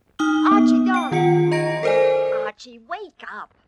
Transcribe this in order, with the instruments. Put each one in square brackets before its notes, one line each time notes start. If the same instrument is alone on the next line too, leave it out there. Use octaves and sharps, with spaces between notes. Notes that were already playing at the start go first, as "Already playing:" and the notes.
[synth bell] D#4 D#6 F6 G7
B3
G5 D7
D#3 F4 F#5 C#7
D#5 A#5 A#6 D7
A4 A#4 C5 D5 G#5